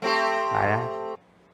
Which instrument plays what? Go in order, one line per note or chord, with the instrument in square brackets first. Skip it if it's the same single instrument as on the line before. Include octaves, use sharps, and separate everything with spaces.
[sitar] A3 C4 G4